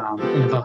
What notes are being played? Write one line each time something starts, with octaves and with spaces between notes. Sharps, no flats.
F3 G#3 B3 G4 A4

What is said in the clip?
um, Innova,